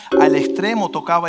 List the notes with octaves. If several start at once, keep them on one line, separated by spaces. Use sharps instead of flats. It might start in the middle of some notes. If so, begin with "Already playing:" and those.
C#4 E4 F#4 G4 C5 C#5